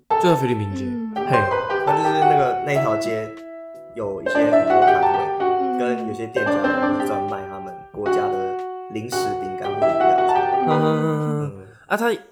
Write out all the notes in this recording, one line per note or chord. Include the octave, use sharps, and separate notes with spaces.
A4 A5
G4 G5
C5 C6
B4 B5
G4 G5
A4 A5
G4 G5
F#4 F#5
E4 E5
C5
D4 D5
E4 E5
F#4 F#5
F#5
G4 G5
A5
G4 G5
F#4 F#5
C5
D4 D5
C4 C5
D4 D5
G4 G5
F#4 F#5
F#4 F#5
G4 G5
E4 E5
F#4 F#5
F#4 F#5
A5
G4 G5
G4 G5
B4 B5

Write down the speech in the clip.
就叫菲律宾街，嗯。嘿，它就是那个那一条街有一些很多摊位，嗯跟有些店家好像就是专门卖他们国家的零食、饼干或饮料这样。嗯嗯啊，它